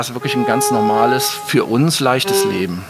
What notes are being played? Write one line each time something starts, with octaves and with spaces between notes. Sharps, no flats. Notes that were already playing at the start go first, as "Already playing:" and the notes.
G#4
G3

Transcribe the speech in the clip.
es wirklich ein ganz normales, für uns leichtes Leben.